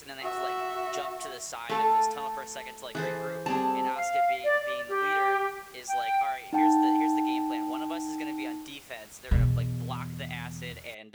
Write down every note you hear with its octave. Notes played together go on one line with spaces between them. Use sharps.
F#4 E5
A3 A4 F5
E3 G#4 A4 C5
G3 C4 G#4 A5
F5
D5
D5
G4
G5
D#4 F#5 G5 A5
E2 B2